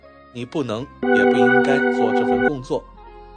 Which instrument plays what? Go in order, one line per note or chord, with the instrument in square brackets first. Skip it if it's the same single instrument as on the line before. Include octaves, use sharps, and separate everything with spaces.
[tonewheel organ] B3 G4 F#5